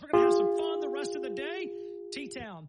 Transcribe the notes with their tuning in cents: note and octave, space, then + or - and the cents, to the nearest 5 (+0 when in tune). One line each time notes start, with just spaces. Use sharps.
F4 +0 G#4 -40